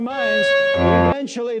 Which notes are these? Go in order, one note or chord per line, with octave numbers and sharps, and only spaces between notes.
C#5
F2